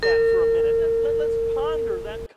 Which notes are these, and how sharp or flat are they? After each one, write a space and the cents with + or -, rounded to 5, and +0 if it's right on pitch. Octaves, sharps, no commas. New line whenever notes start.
A#4 -35